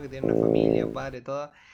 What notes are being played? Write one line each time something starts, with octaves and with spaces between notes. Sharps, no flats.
A1